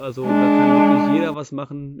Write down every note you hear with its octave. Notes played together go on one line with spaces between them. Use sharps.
G#3 D4